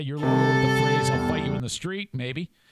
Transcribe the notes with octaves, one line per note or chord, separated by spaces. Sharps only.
C3 G3 A4
E2